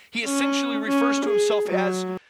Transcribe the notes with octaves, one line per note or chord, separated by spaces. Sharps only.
C#4
C#4
G#4
F#3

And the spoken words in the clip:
He essentially refers to himself as